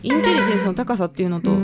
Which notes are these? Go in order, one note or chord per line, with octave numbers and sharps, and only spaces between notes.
B4
A#4
B4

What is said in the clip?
インテリジェンスの高さっていうのと、うん。